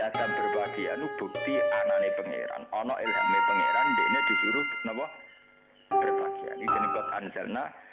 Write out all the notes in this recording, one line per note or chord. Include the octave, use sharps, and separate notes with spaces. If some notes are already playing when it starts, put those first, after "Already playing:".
G#4
G#4
D5
A#5 F6 C7
G4
G5 D#6 E6